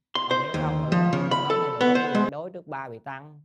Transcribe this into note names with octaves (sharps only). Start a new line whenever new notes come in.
C6
C5
D#2
F3
C#3
B5
A4
B3
C5
G#3